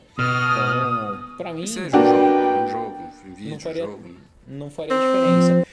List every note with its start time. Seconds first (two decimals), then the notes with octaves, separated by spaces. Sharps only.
0.19 B2 D#6 F6
1.93 B2 A#3 D4 F#4 B4 G5
4.90 C4
5.25 F3